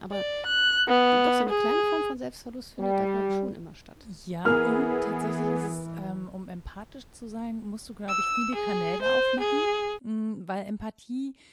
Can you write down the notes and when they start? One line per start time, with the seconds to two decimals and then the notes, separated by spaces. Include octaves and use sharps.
0.12 D5
0.46 F#6
0.88 B3
1.49 G#4
2.79 G3
4.45 E3 B3 G#4 A#4 F6
8.09 E6
8.55 G#4
9.02 C5
9.40 G#4